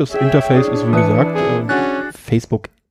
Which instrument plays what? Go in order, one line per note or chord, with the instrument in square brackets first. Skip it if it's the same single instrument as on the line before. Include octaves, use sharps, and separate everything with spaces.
[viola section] G#4 E5 G5 [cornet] C#5
[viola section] D4 E4 [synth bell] G#4 [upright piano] D#6
[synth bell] E3 B4 C#7 [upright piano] E5 A5 D#6
[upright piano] C4 [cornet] G#4
[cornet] C#4 [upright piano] D4 F#4 G#4 [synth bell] F#6 A6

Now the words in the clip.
Das Interface ist, wie gesagt, äh, Facebook